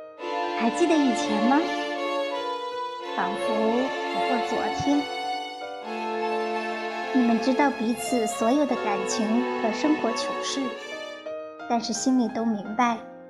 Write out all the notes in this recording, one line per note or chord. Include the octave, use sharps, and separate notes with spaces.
D4 F4 A4 B4
D5
C#5
D5
C#5
B4
C#4 F4 A4 B4
C#5
D5
F5
F#5
A3 F4 A4 G#5
A5
A5
G#5
F5
C#5
B3 F#4 A4 C#5
B4
C#5
D5